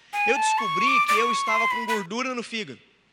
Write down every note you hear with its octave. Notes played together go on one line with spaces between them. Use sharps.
G#5
A5
C#6
D6
D6
C#6
C6
B5
B5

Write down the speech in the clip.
Eu descobri que eu estava com gordura no fígado.